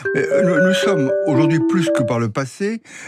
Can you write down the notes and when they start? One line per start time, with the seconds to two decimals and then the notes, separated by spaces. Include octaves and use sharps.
0.05 G4 G6
0.31 C#5
0.56 C#5 F#6
0.83 G4
1.09 D5
1.35 E4
1.60 E4
1.87 D5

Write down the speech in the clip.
Mais nous, nous sommes aujourd'hui plus que par le passé